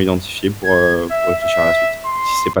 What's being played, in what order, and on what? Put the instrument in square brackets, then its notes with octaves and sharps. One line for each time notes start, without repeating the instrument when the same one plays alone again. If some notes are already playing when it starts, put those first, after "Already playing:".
[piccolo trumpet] G#6
E5
E5
C6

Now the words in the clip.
identifiées pour, euh, pour réfléchir à la suite. Si c'est pas